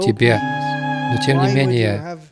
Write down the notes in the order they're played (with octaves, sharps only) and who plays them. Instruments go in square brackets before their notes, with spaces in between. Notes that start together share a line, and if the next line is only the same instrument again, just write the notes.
[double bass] D3 C4 [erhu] G#5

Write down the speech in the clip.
Тебе. Но тем не менее,